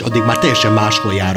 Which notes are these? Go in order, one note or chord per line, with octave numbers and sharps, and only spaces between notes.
D#4 C#5 D#5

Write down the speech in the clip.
addig már teljesen máshol jár